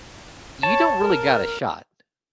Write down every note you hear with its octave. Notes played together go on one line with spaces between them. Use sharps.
C#5 A5
A#4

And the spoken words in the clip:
you don't really got a shot.